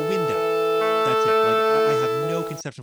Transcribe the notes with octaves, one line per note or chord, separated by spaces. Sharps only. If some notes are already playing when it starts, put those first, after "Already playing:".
Already playing: E3 A4
E3
A3
A3
E4
E3